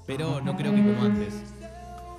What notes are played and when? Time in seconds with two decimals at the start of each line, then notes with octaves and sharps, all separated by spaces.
0.10 C3
0.27 C#3
0.45 F#3
0.62 G#3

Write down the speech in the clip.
Pero no creo que como antes.